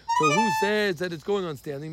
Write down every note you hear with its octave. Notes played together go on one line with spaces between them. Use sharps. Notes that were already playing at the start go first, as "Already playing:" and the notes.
A#5
B5
D#6
D5
A5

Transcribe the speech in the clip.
So who says that it's going on standing?